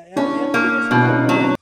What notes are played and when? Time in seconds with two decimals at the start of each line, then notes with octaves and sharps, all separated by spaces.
0.16 C#4 D4 E4
0.54 A#3
0.91 B2 D4 E4
1.02 E4
1.10 C#4 D#4
1.24 C#4
1.28 F#3 C4 D4